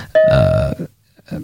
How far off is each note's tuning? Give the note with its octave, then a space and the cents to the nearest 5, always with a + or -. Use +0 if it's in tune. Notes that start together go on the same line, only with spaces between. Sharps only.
D#5 +25